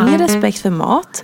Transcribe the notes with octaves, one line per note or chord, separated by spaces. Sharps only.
G3
G#3